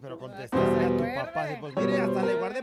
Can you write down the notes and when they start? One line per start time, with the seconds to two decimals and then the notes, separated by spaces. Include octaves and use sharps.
0.52 E2 B2 G3 C5
1.77 B2 G3 C#5
1.92 C#5
2.08 C5
2.23 A#4